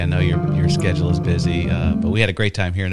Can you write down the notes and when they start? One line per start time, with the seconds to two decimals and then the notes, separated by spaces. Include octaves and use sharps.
0.03 D3
0.19 E3
0.24 G2
0.33 F3
0.43 D3
0.48 G3
0.63 G2 F3
0.79 E3
0.84 D3
1.03 G2
1.09 F3
1.23 C3 E3
1.44 F2 F3
1.63 C3 G3
1.83 F2 A3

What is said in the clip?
I know your your schedule is busy, uh, but we had a great time hearing